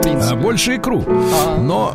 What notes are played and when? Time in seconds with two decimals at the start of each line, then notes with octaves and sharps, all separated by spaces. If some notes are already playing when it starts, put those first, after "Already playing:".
Already playing: E3 A3 C4
1.06 B2 F#3 A3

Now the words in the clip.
принципе. А, больше икру. А. Но,